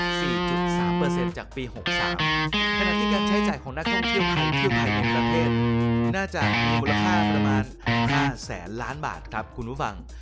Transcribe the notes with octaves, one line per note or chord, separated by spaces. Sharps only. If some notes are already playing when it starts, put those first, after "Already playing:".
Already playing: F3
F3
D#3
G#3
A#3
A#3
F3
D#3
C#3
A#2
G#2
A#2
G#2
A#2
G#2
A#2
C#3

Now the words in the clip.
4.3%จากปี 63 ขณะที่การใช้จ่ายของนักท่องเที่ยวไทยเที่ยวไทยในประเทศ น่าจะมีมูลค่าประมาณ 5แสนล้านบาทครับคุณผู้ฟัง